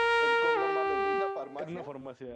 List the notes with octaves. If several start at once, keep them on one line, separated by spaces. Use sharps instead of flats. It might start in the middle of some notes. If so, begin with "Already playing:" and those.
Already playing: A#4
G4